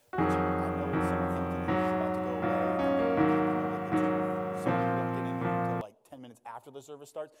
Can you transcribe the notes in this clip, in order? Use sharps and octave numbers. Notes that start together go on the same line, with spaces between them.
F#4
F2 D#3 F#3 G#4
F2 D#3 F#3
G#2 F#3
G#2 F#3 F4
D#4
C#4
A#3
G#2 D#3 F#3 A#3
G#2 D#3 F#3
A#2 F3 C4
A#2 F3